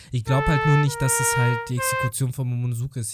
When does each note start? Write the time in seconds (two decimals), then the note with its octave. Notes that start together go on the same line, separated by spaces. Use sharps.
0.28 A4
0.88 A#4
1.79 C5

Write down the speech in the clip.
Ich glaube halt nur nicht, dass es halt die Exekution von Momonosuke ist.